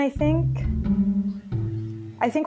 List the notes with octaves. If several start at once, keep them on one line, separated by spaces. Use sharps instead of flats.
C2 D3
D2 F3
G3 G#3
A2